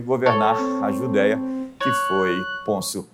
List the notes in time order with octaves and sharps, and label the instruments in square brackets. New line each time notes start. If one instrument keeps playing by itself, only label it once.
[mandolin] A4 C#5
[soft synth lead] C4
[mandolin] C#5 [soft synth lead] F#6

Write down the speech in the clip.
governar a Judéia, que foi Pôncio